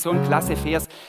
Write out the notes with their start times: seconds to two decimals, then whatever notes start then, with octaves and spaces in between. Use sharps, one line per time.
0.10 C#3 F#3
0.43 C#2